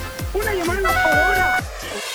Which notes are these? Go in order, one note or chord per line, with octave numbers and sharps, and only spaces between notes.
E5
F#5